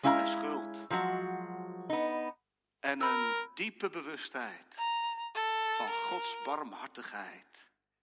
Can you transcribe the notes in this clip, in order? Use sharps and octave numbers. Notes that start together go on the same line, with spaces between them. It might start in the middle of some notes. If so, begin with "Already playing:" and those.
G#3 C#4 E4 F5 F#5 A#5
F3 F#3 G#3 F#4
B3 D#4
A#4 B5 E6
A#5
A4
A#4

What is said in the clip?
en schuld. En een diepe bewustheid van Gods barmhartigheid